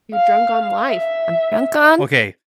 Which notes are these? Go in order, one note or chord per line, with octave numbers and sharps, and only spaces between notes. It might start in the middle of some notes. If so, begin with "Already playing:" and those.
F5
E5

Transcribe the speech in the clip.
You're drunk on life. I'm drunk on Okay.